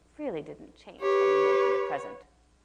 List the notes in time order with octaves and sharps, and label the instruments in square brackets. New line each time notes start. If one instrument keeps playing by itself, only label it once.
[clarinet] G4 [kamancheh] B4 C#5